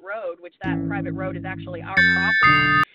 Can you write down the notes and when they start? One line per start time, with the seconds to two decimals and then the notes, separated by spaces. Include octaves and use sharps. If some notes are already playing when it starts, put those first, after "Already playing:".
0.64 G#1 E3 C#4
1.97 F2 G6 A6 C#7
2.43 F1 B1 D3 D#6 C7